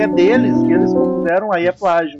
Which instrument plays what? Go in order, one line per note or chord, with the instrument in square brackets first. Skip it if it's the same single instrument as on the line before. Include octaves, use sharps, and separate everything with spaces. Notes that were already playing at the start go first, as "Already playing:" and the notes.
Already playing: [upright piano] F#3 [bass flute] D4
[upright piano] C4
B2
E4
F#3
C4